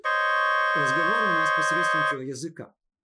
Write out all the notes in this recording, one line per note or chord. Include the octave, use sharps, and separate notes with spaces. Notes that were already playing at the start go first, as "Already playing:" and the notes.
C5 C#5 D#5 C#6